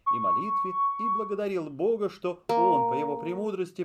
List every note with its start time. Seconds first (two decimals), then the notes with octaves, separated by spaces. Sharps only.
0.06 C#6
2.49 A#3